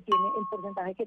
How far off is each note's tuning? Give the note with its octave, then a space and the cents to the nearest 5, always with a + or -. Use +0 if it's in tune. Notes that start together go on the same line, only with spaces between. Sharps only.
C#6 -30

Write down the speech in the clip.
tiene, el porcentaje que